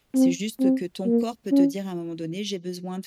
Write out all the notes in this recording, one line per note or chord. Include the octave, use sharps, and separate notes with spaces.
C4
C4
A#3
C#4